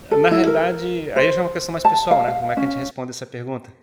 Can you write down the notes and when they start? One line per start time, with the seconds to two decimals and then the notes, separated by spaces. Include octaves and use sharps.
0.11 A4
0.31 E4
0.47 A#4
1.16 C5
1.85 A5
2.11 F5
2.28 F5
2.57 C#4